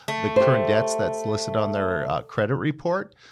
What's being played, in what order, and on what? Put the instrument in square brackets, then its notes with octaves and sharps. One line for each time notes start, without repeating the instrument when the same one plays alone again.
[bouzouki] A3
[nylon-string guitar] G4 C5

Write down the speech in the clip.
the current debts that's listed on their uh, credit report,